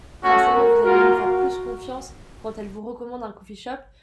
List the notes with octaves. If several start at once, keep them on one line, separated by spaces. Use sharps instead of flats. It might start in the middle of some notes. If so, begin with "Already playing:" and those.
A3 C#4 F#4
A#4
A#3 F4 F#4 A#4
F#4